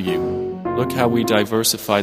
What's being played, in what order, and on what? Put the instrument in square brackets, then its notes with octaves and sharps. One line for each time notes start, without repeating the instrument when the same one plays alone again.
[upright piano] F2 F#4
F#1
F#3
F#3
F#1 F4
C3
F#1
C3
F4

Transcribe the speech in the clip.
you? Look how we diversify